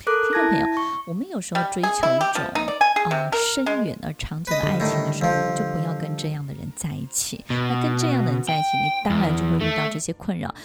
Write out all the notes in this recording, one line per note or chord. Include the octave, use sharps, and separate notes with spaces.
A4 A#4 D6 F#6
E4 A5 G#6 A#6
C#6
G3
G#4
E4
G4
F3
D#4
D5
G#5
G#4
C3
A#4
G#3
B4 D#5
D3 G3
A2 D#3
F2 F3
B2
G5
E2
A3